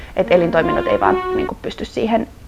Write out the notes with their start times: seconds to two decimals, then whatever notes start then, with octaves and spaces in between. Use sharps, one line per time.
0.25 A#3
0.59 F4
1.01 F#4